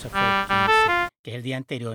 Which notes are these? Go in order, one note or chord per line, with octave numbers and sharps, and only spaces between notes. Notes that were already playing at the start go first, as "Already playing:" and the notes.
G3
G3
A4
F4